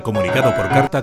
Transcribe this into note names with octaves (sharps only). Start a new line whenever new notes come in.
C#5
C#2
E5
C#3 F#5